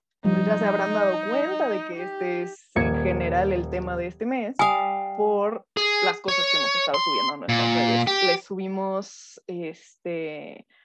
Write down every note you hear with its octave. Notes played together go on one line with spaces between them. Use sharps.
F3 G3 D#4
G4
D#1 A#3 G#6 C#7
G3 F5 G#5 D#6
G#4
C#5
C6
A#2
G4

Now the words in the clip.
pues ya se habrán dado cuenta de que este es en general el tema de este mes por las cosas que hemos estado subiendo a nuestras redes. Les subimos este,